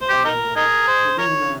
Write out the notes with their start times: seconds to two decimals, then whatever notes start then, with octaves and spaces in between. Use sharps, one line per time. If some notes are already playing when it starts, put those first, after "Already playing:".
Already playing: C5
0.09 G4
0.25 D#4 A#4
0.56 D#4 G#4 A#4
0.87 C5
1.18 A#4 C#5